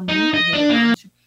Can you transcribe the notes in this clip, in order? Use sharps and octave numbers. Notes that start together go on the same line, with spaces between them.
D#4
D#5
D4
A#3